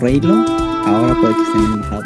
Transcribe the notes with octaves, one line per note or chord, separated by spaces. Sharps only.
E4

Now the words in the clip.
Reylo, ahora puede que estén enojados,